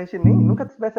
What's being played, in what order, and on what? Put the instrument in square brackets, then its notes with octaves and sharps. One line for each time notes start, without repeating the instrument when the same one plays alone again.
[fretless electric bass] A#2 G3 A#3 D4